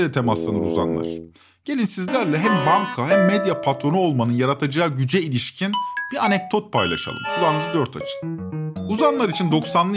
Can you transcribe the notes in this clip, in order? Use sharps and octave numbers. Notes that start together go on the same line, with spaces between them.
E2
C4 D4 D#4
D3 F#3 B3 C6 A6
E4 D5
B5
G#6
F#5
F6 E7 F#7
G#3 D5 A5
C#5
E3
F#2
D#3
F#2
A#4
D#4
G#5
A#3
C#5